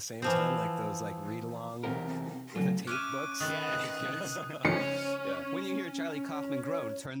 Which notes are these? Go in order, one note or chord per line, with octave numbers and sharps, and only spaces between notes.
E3 F3 C4
E2 C3 C4 A#4
C#3 E3 F#3 A3
C#4 C#5 E5 D6 F#6 D#7
D#3 A4 B4 D#6 F#6
C#4 C#7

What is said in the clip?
same time, like those like read along with the tape books? Yeah, kids. Yeah. when you hear Charlie Kaufman groan, turn